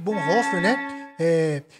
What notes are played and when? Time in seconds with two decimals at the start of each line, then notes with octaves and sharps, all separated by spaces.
0.11 C#4 A5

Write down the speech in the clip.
Bonhoeffer, né? É,